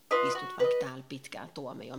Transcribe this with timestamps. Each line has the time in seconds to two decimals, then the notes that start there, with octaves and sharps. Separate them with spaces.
0.11 F4 B4 D#5
0.35 F#4
0.60 B4 D#5